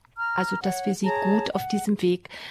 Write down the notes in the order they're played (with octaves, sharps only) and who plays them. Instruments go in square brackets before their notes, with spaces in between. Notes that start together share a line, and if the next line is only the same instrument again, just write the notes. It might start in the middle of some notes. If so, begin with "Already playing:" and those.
[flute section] A#5 F6
C#5 F#5
G#4 C#5 A5 A#5
F#5